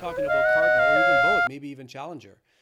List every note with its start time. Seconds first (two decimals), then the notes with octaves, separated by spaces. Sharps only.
0.05 B4
0.17 C#5
0.28 D#5 F5
0.45 F#5
0.62 F#5
0.79 F5
0.96 C#5